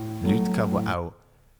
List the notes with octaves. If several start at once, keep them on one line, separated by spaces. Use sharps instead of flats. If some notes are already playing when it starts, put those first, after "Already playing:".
Already playing: A2
F#3 A3
A2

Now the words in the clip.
Leute gehabt, die auch